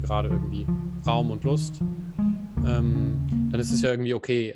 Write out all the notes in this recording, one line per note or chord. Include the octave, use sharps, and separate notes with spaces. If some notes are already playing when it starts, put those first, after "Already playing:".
Already playing: C#2 C#3
F3
F3
D#3
D#3
F3
G#3
F1 D#2 C#3 A#3
C#4
A#3
A#3